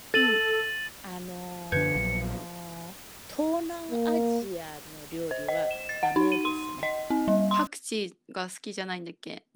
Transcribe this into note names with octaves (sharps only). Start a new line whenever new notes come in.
A4 A6 D#7 F#7
F#2 D3 D4 B4 G6 G#6 C#7
A#1 F#3
A#3
C5
D#5
E7
A6
F#5
D#4
D#7
C6
D#5
C4
G3
C6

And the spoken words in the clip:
うんあのー東南アジアの料理はダメですねパクチーが好きじゃないんだっけ？